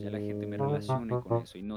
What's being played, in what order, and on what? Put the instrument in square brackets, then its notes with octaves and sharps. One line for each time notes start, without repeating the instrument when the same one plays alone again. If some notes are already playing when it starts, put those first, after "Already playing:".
Already playing: [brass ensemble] G#2
[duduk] C#3
D3
C3
B2
A#2